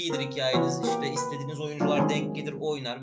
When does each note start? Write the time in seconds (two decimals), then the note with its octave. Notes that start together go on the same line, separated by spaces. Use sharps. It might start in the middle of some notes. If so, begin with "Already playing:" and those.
0.10 C4 A#4
0.53 E3 B3 F#4 C#5
0.83 A#3 G4
1.16 B4
1.80 F#3 A3 C#4 D4 F4
1.96 D#3 G#3 C4 C#4 G#4